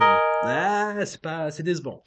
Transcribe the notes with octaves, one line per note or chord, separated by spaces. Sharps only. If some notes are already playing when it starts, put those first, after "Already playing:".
Already playing: A#4 D#5 G#5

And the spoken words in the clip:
euh, Ah, c'est pas, c'est décevant.